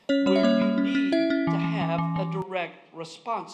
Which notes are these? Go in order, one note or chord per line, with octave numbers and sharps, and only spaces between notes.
C#4 C#5
G3 C#5
E5
A#3 C#5
G3
C#4
C#4
E4 E5
C#4
E3
E3
E3
E3
E3